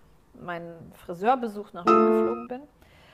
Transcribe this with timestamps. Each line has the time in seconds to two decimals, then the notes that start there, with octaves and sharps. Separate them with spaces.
1.87 A3 F4 D#6 E6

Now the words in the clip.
meinen Friseurbesuch nach Wien geflogen bin.